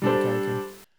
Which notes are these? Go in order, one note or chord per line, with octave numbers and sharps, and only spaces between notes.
G3 D4 A4 C5